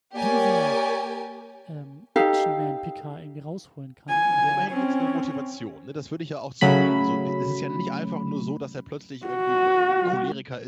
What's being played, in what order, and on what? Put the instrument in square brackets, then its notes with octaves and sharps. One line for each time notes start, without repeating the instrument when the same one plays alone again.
[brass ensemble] A#3 C#5 D5 [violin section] G4 A#4 G#5
[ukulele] D#4 G4 A4 F5
[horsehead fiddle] G#5
C4 C#4
[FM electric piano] C#3 F#3 A3 B5
[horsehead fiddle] F#4